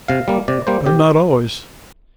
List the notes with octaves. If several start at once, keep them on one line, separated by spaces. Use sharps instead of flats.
C3 F5
G3 A#3
C3 D5
G3 A#3 C5
C3 G4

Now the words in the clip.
but not always.